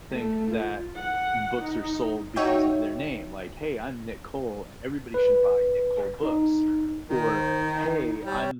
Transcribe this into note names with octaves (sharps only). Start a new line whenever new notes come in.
A3
F4
F#5
D#4
D#4 F#4 C#5 E5 G5
B4
D#4
D#3 A#4
C5
D#4
G3 C#5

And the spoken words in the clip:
think that books are sold because of their name. Like, hey, I'm Nick Cole, and everybody should buy Nick Cole books. Or, hey, I'm